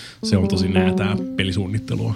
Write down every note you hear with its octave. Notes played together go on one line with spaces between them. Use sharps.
A3
G#3
G3
F#3
F#3
C4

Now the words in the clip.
se on tosi näätää pelisuunnittelua.